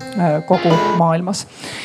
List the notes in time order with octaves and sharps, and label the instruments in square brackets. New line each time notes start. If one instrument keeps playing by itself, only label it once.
[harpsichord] C4
[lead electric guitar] F4 G#4
[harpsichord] G#3 A3 [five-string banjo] B5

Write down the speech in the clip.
äh, kogu maailmas